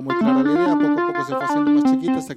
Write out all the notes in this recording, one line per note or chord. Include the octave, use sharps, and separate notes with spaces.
F4
A3
C4
D4
F4
D4
D4
F4
F4
C4
F4
D4
D4
C4
C4